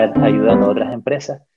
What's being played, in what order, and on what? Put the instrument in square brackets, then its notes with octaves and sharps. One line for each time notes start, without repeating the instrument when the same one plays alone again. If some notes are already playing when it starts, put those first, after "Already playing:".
Already playing: [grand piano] D4
[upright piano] D3 [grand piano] C4
[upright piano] G3 B3